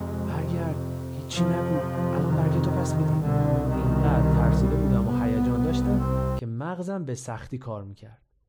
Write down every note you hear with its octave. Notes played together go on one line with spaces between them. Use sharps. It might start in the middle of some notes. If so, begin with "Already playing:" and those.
Already playing: F2 C3 G#3
F2 C3 F3
D#3
C2 B2 D3
D#3
G3
C2 C3 B3
C4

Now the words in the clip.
برگرد. هیچی نگو. الان برگتو پس میدیم. اینقدر ترسیده بودم و هیجان داشتم که مغزم به سختی کار می‌کرد.